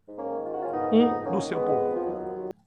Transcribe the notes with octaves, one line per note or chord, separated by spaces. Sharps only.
G#2
A#3 C#4
D#3
D#3 F4
F#4
G#2 C#4 F4
B3 D#4
G#2
F2 B3 D#4
F2
A#3 C#4
D#3
D#3 G#3 B3
F2
F2
F3
D#2 F#3
D#2